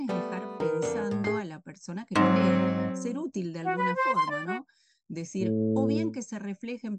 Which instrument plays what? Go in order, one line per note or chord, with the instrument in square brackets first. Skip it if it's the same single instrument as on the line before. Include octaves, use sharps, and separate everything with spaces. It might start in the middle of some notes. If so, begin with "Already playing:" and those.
[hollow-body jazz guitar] G3 A3 B3
[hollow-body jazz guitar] D#3 [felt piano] A#4 B4
[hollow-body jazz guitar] F2 G#2 D3
A2
[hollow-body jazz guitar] A2 [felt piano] G#4 C7
[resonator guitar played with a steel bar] G#2 [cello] F#3 C4
[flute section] F#4
B4
C5
C6
D5
F#4
[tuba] A2